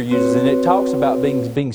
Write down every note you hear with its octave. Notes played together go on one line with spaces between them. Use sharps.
C4 F#4 B4 C#5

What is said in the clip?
uses, and it talks about being, being